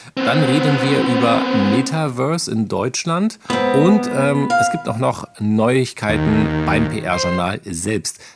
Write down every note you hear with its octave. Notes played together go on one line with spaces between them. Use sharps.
B3 C4
G#2 B3 C4
F5
D#2
C5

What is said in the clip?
Dann reden wir über Metaverse in Deutschland und ähm, es gibt auch noch Neuigkeiten beim PR-Journal selbst.